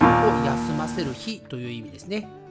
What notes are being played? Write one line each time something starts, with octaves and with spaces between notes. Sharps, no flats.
D#2 A#2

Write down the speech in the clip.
を休ませる日という意味ですね。